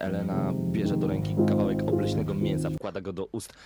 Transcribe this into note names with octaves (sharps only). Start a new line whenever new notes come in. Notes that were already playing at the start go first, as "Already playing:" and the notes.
F2
C3 D#3 G#3
F2
C3 D#3 G#3
G#1
G#2 G#3 C4 F4
G#1
G#2 G#3 C4 F4
D#2
D#3 C4 F4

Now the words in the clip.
Elena bierze do ręki kawałek obleśnego mięsa, wkłada go do ust.